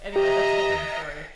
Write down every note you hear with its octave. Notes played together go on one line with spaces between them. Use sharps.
G4 D#5 E5 A#5